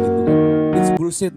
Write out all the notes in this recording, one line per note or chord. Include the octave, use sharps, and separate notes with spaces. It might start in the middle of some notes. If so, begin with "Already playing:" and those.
Already playing: F#2 A#3 F#4
D#3
F#3